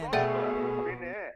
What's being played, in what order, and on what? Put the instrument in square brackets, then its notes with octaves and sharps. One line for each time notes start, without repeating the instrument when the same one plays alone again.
[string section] B2 [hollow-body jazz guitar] A3 [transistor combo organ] G#4 [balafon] D5 F#5 G5